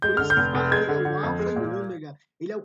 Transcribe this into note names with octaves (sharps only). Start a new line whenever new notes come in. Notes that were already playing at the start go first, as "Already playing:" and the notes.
G#3 G6
D3 F6
G6
F1
F1
G#3 G#6
D3
D3
F2
G#3
A#2